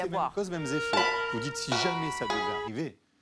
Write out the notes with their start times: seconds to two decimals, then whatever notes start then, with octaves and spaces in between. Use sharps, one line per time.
0.57 A#4
0.93 A5 B5
1.72 F#4 A#4 B5
2.30 G#4